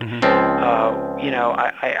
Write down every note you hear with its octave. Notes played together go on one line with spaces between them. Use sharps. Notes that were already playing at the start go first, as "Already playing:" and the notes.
C#2 F3 C4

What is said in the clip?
Mm-hmm. Uh, you know, I, I,